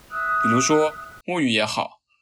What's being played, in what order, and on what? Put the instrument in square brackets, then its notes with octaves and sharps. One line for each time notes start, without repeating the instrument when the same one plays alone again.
[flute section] E5 D#6 E6 F#6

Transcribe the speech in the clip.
比如说沐浴也好，